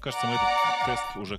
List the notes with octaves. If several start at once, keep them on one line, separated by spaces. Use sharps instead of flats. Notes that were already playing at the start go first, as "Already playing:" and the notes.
D5 F#5 A#5 D6